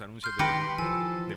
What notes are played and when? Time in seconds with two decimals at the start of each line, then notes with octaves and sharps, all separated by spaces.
0.24 C6 F6 G6
0.39 D#3 G4 B4 A#6 C#7
0.78 E3 F3 A4 G#5